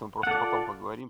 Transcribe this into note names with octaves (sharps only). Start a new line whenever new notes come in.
F4 A4 D5 F#5